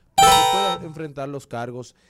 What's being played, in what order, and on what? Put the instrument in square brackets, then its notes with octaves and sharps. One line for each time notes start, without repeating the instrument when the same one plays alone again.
[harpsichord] G5
A4
B4
A#5